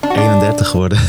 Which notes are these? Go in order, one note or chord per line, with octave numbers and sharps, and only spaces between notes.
D4
F#4
D4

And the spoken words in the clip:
31 geworden.